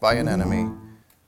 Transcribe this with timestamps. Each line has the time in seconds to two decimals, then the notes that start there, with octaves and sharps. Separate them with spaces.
0.11 B2
0.20 D#3
0.29 F#3
0.39 F2
0.48 A2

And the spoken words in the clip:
by an enemy,